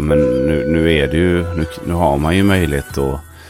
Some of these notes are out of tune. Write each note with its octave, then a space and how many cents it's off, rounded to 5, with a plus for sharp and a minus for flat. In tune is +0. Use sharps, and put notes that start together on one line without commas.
B4 +35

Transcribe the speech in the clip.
Men nu, nu är det ju, nu, nu har man ju möjlighet att